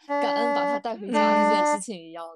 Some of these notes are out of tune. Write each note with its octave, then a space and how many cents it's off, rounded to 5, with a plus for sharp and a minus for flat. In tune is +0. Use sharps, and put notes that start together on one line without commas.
D4 -45
D4 +20